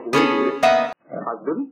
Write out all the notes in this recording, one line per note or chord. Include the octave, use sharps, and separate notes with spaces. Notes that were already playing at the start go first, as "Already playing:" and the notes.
B3 C#4 G#4 A4
A#3 B3 D#5 E5 F#5